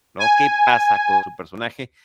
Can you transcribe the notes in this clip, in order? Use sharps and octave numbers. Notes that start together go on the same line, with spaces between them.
G#5